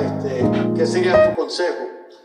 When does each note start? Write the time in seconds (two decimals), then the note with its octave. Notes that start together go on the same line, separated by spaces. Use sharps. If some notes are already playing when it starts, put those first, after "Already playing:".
Already playing: G#2 D#3 G3 C4 D#4
0.41 A#2 F3 G#3 D#4
1.14 D#5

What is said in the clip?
Este, ¿Qué sería tu consejo?